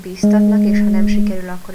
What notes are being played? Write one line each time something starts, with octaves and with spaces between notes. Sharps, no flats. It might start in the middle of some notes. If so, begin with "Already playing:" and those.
G#3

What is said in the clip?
bíztatnak, és ha nem sikerül, akkor